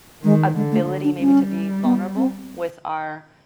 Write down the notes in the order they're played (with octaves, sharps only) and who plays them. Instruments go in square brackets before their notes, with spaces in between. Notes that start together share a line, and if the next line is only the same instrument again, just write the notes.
[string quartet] D#3 [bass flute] G#3
[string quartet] D3 [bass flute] G#3
[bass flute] A3
D4
[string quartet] G3 [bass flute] C#4
[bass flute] B3
C4